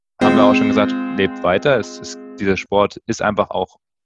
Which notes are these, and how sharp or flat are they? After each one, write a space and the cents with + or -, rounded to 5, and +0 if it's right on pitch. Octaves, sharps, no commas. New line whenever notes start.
G#3 +0 C4 -20 F4 +0